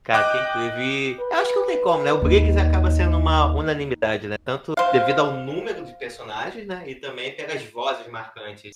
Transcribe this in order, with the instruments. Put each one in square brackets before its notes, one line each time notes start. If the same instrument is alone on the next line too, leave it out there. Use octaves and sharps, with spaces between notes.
[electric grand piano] D#5 G5 D6 F#6 G6
[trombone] B4
[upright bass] D#2 [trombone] D#4
[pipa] C5 F5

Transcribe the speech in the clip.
Cara, que incrível. E eu acho que não tem como, né? O Briggs acaba sendo uma unanimidade, né? Tanto devido ao número de personagens, né? E também pelas vozes marcantes.